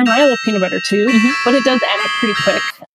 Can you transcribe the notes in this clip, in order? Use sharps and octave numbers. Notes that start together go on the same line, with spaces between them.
E6 G6 A#6 E7 F7
C#6 A6 B6 D7 E7 F#7
E6 G#6 A6
D#6 G#6 B6 C7 F#7 G7
E6 G6 G#6 A#6 F7 F#7